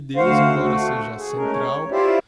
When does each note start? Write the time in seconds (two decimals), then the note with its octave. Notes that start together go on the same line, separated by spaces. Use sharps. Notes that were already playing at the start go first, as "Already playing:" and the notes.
0.16 D2 F#4 C5 F5
0.60 A3 F#4
1.18 G#4
1.37 G#3 A3 C#4 A#4
1.53 C#5
1.91 E4 F4 G4 C5 D5 E5